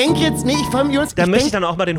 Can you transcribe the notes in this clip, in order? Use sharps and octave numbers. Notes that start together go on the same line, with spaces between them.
D#2 D3 F3 A3 A#5
B5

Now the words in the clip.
denke jetzt, nee, ich vor allem, Jonas, da ich möchte ich dann auch mal den